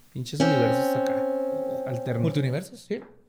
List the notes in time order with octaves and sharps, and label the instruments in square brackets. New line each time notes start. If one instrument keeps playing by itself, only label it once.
[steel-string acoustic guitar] C4 C#4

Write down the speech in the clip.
Pinches universos acá. Alternos. Multiuniversos, sí.